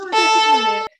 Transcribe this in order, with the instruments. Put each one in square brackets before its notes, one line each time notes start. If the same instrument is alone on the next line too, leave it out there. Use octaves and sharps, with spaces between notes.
[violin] A4